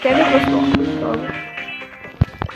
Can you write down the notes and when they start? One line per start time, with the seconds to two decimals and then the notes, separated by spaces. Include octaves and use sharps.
0.10 C#3 F5
0.27 F2
0.45 C#3
0.62 F2
0.79 D#3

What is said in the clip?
Der wird was stark, glaube ich.